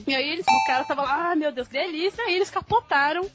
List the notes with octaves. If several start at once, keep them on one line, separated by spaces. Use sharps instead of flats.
G5 A5